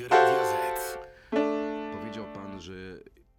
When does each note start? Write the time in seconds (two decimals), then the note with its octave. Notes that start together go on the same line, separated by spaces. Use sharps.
0.11 F#4 G4 A4 C5 F5 F#5
1.32 A3 D4